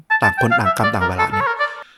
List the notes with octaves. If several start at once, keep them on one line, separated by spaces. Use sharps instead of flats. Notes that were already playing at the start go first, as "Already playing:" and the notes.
A5
A5
G5
F5
E5
D5
A#4
A4
A4
C#5
A#4
D5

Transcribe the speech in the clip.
ต่างคนต่างกรรมต่างเวลาเนี่ย